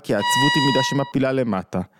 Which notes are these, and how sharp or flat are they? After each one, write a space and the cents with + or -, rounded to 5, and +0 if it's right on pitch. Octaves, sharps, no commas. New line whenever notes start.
B5 -40